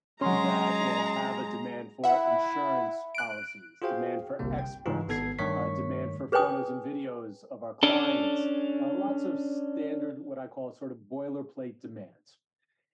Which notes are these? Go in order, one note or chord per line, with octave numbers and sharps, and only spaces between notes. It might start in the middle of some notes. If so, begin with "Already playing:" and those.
F#3 G#3 C#4 A#5 C6
E4 E5 F#5
F#6 D7
F4 F#4 G#4 C5 F5 G5
G1 C2 C3 A#3
G5
G#2 C#3 E3 D#4 F4
G#1 B3 A4 G#6 C7
G2 D#3 A3 C#5 C#6 B6
G#4 B4 C#5 G5 G#5 D#6
C#4 D4 A4